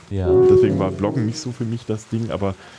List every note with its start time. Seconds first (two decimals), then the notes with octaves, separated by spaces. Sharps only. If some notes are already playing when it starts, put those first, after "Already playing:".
0.24 F#2 C#3 E3 F#3 F#4
0.64 D#2 C#3 E3
1.03 F#2 D#3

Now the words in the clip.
Ja. Deswegen war Bloggen nicht so für mich das Ding, aber